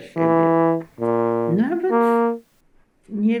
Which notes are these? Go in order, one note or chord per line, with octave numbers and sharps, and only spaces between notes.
E3
A#2
A#3